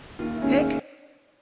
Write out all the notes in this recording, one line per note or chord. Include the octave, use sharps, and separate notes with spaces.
D#2 F4
E4
D#3 G#3 C#4
F4